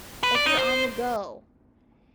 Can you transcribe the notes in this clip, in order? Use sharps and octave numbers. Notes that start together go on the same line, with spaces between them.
B4
D5
D#4
C5